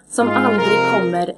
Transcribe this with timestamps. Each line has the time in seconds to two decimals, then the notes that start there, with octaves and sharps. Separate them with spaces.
0.20 G#2 G#3 F4
0.58 F2 C3 F3 G#3 A#4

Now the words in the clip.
som aldrig kommer